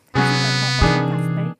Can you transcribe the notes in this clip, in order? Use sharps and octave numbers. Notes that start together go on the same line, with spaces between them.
C3 F#3 B3 C#4 G#4
D#3 E3 D4 G#4